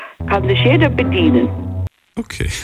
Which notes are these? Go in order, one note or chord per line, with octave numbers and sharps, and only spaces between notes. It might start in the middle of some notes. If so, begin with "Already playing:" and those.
E2
B2
B2
E2
F#2 C4
F#2 B3
F#2
F#2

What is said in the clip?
kann sich jeder bedienen. Okay.